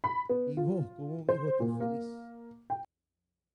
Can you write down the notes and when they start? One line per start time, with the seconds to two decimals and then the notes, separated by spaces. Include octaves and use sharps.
0.04 B5
0.29 B3
0.57 F4
1.29 C5
1.60 A#2
1.80 A#3
2.70 G5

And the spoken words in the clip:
y vos como un hijo estás feliz.